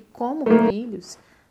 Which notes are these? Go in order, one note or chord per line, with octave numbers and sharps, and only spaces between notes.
A3
A#3